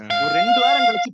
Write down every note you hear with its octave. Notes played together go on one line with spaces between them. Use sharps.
F5